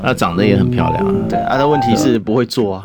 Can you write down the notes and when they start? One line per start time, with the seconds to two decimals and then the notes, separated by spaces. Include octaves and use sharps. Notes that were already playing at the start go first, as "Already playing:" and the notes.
0.24 D6
0.37 B2
0.50 B2
0.81 A5
0.98 G3
1.13 A1
1.32 F5
1.57 A5
1.71 G5
1.97 D#4